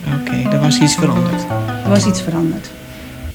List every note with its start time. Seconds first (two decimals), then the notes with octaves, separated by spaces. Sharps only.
0.12 B3
0.29 B3
0.45 G#3
0.64 B3
0.81 D4
0.98 F3
1.16 F3
1.33 D4
1.50 A2
1.68 B3
1.85 A2
2.03 F#3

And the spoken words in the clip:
Oké, er was iets veranderd. Er was iets veranderd.